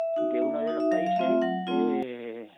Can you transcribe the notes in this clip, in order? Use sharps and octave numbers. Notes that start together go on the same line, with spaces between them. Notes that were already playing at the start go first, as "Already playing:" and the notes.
Already playing: E5
D#4 F#4
A#3
D#4 F#4
E5
F#3 F5
F5
A3 C4 F4 E5
F#3 F#5
A3 C4 F4